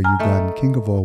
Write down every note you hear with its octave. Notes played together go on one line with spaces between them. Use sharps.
G#5 A#5 F6
A3 D#4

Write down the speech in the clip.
you, God and King of all